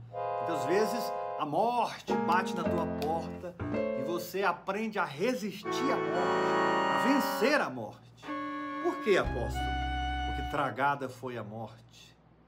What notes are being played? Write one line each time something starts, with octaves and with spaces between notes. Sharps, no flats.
G#4 B4 C5 D#5 F5
G#3 A#3 G#5
F2 A3 D#5
A#1
A3 C5 C#5
A2 E3 A3 F#4 C#6
G3 C#4 D#5 A#5 F#6
D4 C#5
C2 E4 G#5
D4 F#5